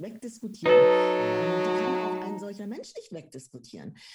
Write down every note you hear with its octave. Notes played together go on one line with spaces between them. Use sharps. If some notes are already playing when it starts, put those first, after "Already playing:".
F#3 D#4 A4 B4